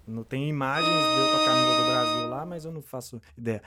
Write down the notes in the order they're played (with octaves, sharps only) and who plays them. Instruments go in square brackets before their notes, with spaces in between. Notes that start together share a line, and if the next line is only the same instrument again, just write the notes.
[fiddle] D#4 D#6